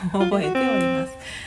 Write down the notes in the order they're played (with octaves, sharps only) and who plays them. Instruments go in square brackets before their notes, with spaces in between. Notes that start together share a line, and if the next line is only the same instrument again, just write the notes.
[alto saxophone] F4
A3
F#4
C4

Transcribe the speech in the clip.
覚えております。